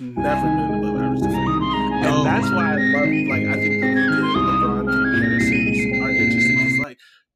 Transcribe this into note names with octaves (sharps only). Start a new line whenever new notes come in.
C2 G#5
D#3
G#3
C3
C2 G#5
A#5
D#3 D#6
C6
G#3 A#5
G#5
C3
G#5
G#2 A#5
F6
G#3
G#6
C4 A#6
C7
D#3
D#7
D#7
G#2 C7
G#3
C4 A#6
G#6
D#3 F6
C6
C2 D#6
G#3
C4 F6
G#6
A#2
A#6
C2 C7
D#7
G#3 D#7
C7
C4 C7
A#2
C3